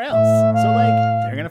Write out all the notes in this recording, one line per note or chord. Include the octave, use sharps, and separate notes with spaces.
A2 E5
F5